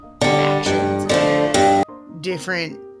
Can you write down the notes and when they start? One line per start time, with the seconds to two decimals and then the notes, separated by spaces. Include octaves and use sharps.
0.21 D3 G3
0.66 G2
1.09 D3 F3 A3
1.54 G2